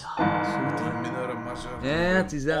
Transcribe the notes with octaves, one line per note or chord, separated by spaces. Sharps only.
G1 G#2 E3 A5